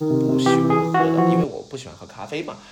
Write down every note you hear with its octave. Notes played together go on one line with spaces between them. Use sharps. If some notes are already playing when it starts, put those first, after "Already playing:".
Already playing: D#3
C3
C3
E3 G4
E3
G#4
E3
F#4
E3
F3 F#4